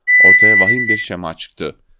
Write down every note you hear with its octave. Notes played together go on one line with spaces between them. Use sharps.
B6